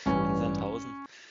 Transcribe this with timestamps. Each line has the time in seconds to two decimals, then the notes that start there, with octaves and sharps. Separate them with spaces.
0.06 A1 G2 E3 G3 C#4